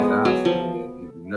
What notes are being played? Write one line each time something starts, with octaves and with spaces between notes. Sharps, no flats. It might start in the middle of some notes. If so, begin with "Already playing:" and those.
Already playing: G#3 B3
F#3
F3